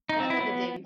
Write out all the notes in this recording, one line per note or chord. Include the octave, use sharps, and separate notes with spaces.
D#4
C4
E4
B3